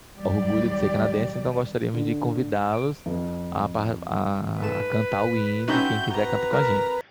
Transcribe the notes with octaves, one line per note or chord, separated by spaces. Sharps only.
D#2 F#3 G3 G4 D5
D3
D7
F2
G#2 A3 B4 E7
C4 C#4 D#4 E4 F#4 G6
B4 A#5
A#4 A#5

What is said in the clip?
orgulho de ser canadense, então gostaríamos de convidá-los a, a, a cantar o hino. Quem quiser, canta com a gente.